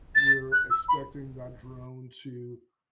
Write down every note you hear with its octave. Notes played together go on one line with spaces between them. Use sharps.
A6
F#6
E6
B5